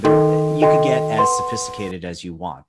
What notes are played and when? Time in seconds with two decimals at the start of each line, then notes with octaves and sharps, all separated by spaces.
0.04 D#3 F#4 A4 D#5 G5 C6
0.61 F#4 A4 D#5 G5 C6
1.19 B4 F#5 C6